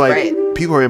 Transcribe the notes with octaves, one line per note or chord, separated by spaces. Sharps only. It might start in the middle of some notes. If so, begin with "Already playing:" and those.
D5
G4
E4
D#4
G4